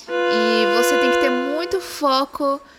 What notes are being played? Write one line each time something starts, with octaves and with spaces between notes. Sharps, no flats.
F4 B4